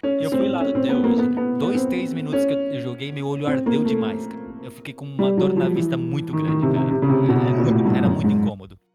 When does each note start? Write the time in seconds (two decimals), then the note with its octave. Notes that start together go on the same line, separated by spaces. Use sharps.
0.03 C#4
0.32 C4
0.60 C#4
0.75 C4
0.89 B3
1.04 A#3
1.18 B3
1.37 B3
1.63 B3
1.75 C4
2.33 C#4
3.47 C4
3.66 A#3
3.85 A3
5.19 G3
5.37 F#3
5.57 F3
5.76 E3
6.33 D#3
6.48 D#3
6.62 C3
6.76 C3
6.91 C3
7.02 C#3
7.09 C3
7.29 B2
7.58 A#2
7.67 A2
7.85 G2
8.05 F#2
8.24 G#2